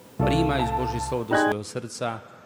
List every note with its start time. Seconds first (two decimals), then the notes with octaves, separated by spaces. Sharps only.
0.19 C2 A3 F4 A4 D5
0.59 A5
1.31 G3 G#3 D#4 F#6 G#6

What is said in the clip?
príjmajúc Božie slovo do svojho srdca,